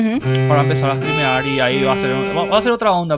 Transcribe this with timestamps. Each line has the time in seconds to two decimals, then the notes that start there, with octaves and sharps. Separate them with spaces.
0.21 C3
1.05 A4
1.71 G3